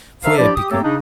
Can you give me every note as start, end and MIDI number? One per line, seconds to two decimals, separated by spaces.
0.24 0.34 62
0.24 0.34 70
0.24 0.34 72
0.24 0.34 76
0.24 0.34 77
0.38 0.50 53
0.38 0.50 62
0.38 0.50 64
0.38 0.50 67
0.38 0.50 74
0.55 0.68 67
0.55 0.68 87
0.71 0.81 57
0.71 0.81 58
0.71 0.81 60
0.71 0.81 67
0.71 0.81 69
0.71 0.81 73
0.83 0.96 49
0.83 0.96 62
0.83 0.96 63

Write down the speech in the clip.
Foi épica.